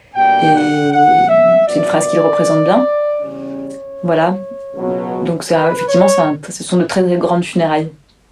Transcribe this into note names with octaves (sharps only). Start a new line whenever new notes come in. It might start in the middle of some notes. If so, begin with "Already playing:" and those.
B2 G3 A#3 D4 G5
F#5
F#5
E5
A#2 F#3 B3 D4 D5
E2 C#3 G3 C#4 C#5
C#2 B2 F#3
B4
C#5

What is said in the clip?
Et c'est une phrase qu'il représente bien. Voilà. Donc effectivement, un, ce sont de très, très grandes funérailles